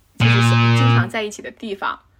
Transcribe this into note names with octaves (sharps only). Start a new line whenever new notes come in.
A#2